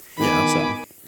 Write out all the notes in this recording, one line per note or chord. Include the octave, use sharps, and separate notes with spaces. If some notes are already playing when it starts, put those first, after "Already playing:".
D#3 B3 G#5 B5 D6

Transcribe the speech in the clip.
Yeah. So,